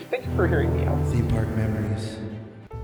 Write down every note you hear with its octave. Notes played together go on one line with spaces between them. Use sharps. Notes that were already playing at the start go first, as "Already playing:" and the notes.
E2 B2 D3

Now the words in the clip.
Thank you for hearing me out. Theme park memories.